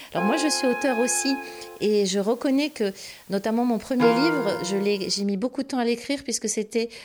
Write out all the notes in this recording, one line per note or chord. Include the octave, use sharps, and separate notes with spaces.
C4 F4 A4 G#5
E3 F4 A#4